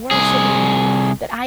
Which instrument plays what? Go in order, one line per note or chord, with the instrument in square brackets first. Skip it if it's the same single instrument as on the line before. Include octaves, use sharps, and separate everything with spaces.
[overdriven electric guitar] C2 G#4